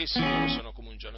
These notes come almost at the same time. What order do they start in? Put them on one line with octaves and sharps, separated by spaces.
B3 E3 C#4 G#4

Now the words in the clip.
il Signore sono come un giorno.